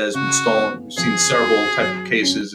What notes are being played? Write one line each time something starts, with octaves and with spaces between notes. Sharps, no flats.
C#3 F#4
B3
F3 G#4
F#4
F#3
C#4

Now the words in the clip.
has been stolen. We've seen several type of cases